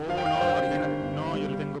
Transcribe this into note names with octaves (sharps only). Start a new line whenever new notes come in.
D#3 F5
G5
F5
G2 C5
G1
G1
G3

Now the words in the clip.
Oh, no, las también. originales. No, yo le tengo